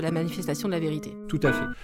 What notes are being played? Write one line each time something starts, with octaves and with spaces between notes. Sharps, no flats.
D3 A#3 B3
G#3
G1 C3 B3 D#4 E4 A#4 D6 F#6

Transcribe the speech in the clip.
la manifestation de la vérité. Tout à fait.